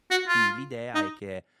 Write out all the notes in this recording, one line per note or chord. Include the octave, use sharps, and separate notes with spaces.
F#4
F4
D#4